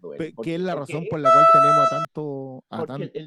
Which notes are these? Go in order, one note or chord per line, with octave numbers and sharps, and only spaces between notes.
E5